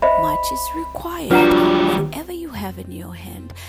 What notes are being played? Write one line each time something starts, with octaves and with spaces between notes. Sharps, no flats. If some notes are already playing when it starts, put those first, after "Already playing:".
C5 D#5 E5 B5
F#3 G3 D4 F4 B4 F#5 A#5